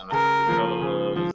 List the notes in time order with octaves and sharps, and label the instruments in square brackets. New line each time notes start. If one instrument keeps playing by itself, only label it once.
[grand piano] C#3 [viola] A#4
[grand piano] F3 A#3
C#3
F3